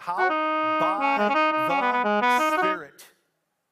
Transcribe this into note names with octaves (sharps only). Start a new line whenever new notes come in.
F#4
D#4
C#4
G#3
C#4
D#4
D#4
C#4
B3
B3
G#3
B3
D#4
D#4
F#4
D#4